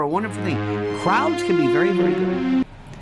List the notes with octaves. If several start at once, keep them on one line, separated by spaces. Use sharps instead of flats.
G#2
C6
F4
F#3
C4